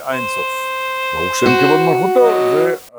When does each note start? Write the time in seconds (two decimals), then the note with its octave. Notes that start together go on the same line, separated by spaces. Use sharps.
0.13 C5
1.46 F#4
2.20 F#3 D#5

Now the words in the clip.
האינסוף. ברוך שם כבוד מלכותו, זה